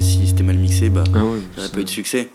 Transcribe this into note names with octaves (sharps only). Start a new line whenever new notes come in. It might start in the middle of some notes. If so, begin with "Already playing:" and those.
Already playing: F#2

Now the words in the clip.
si c'était mal mixé, bah, Ah ouais, ça aurait c'est- pas eu de succès.